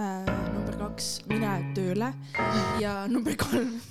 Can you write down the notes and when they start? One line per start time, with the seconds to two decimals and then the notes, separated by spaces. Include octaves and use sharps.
0.27 A1
1.30 C#3
2.35 E1 A#5 C7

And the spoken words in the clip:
Number kaks, mine tööle ja number kolm,